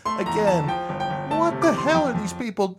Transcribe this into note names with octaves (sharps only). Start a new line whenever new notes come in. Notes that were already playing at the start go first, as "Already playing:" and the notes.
A3 C6
E2 A#5
E2 A5
F3 G5
G1
G5
G1
A3 A5
C3
D6
E2
C6
F2 G5
F2